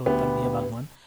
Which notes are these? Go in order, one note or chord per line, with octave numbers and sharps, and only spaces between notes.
D2 B3 G4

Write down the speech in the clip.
उत्तर दिया, भगवान,